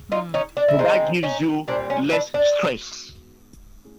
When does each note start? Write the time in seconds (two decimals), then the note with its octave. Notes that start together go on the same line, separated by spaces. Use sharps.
0.12 D#4 F4
0.34 C#4 D#4
0.57 D4
0.68 E4
0.79 D#3 G#3 C4 D#4
1.23 C#4 D#4
1.68 A#2 G3 C4 D4
1.90 C#4
2.12 D4 E4
2.34 D4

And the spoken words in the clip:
So that gives you less stress